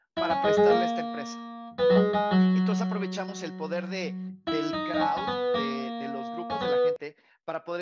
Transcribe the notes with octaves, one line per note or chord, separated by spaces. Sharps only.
E4
C#4
G#3
G#3
A#3
B3
F#3
G#3
G#3
F#3
E4
D#4
D#4
C#4
C#4
B3
A#3
C#4
B3